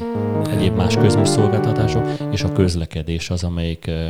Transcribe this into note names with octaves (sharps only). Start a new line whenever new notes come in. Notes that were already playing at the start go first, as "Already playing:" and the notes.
Already playing: A#3
G#2
D#3
A2
A#3
D3 F#4
F4
G3 E4
F4
G3 F#4
D3
D#2
D3
D3
D3